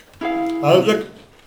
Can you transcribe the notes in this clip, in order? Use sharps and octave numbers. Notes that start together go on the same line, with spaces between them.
E4 G#4 F5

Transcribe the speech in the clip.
Ale však